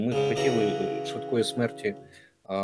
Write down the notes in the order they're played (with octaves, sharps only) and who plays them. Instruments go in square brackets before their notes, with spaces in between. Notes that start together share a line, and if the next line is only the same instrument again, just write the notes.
[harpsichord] G#2 C#3
C#3 E3 F#4 A#5